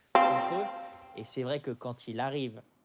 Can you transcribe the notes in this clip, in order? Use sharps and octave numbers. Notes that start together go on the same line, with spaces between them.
C4 F5